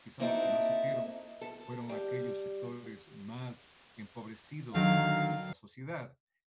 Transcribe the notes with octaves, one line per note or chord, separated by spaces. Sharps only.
A#3 C4 D#4 E4 F#4 A4
A4
G3
D3 D#3 F#3 F5